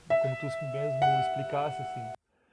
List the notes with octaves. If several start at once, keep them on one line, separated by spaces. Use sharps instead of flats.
E5
F#5